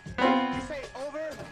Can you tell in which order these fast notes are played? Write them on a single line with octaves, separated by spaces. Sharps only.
B3 C4 F4